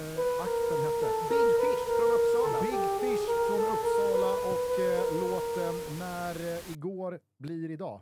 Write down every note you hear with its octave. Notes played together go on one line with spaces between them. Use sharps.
B4
A#4
A4
A#4
B4
A#4
A4
G4
G#4
A#4
A4
A#4
B4
B4
A#4